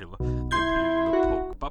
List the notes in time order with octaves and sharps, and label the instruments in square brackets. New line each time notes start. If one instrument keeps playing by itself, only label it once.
[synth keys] B1
[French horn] E4 [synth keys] C6 G6 G#6
[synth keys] F#4